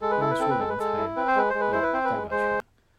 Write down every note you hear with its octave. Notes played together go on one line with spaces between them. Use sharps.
G#3 A4
B4
E4 A4
B4
C4 A4
B4
G#3 A4
B4
G#3 A4
E4
C4 B4
C5
G#3 B4
C5
G#3
B4
E4 C5
B4
C4 C5
B4
G#3
G#3 C5